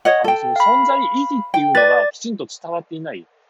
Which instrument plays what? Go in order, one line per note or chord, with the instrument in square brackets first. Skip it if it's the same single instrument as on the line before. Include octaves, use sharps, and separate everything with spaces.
[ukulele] C#5 D#5 F#5
A4 G5
[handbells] F5 B5
[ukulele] G5
[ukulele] B4 [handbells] D5 A6